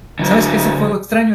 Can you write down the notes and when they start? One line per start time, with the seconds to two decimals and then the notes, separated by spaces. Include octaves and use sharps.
0.19 D3 F#3